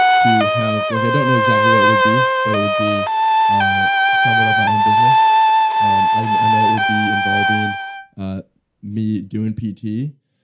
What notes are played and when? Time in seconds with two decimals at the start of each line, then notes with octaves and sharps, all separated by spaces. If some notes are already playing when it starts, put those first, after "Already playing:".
Already playing: F#5
0.40 D#5
0.94 C5
2.53 D#5
3.06 A5
3.60 G5
4.67 A5
5.74 A5
6.27 A5
6.81 G5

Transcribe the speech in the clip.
to have like I don't know exactly what it would be, but it would be uh, somewhat of my own business. Um, I I know it would be involving uh, me doing PT,